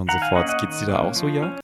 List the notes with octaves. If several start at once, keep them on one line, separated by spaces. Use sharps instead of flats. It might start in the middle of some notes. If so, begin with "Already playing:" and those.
D#3 F#5 A#5
F5 G#5
A#3 C#4 D#5 F#5
D#5 F#5
D#3
A#3 C#4
F3
C#4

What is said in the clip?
und so fort. Geht's dir da auch so, Jörg?